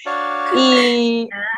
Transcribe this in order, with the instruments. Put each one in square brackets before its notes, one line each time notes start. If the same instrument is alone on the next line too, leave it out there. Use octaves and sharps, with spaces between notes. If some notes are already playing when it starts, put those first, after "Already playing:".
[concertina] D4 F#4 C#5 D5 F5 A5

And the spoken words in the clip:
y,